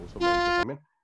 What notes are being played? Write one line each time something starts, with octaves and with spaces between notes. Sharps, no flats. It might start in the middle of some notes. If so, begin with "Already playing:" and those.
F4